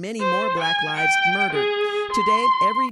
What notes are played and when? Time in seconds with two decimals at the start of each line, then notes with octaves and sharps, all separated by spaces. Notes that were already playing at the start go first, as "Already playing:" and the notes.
0.20 C5
0.59 G#5
0.96 G5
1.52 G#4
2.12 C6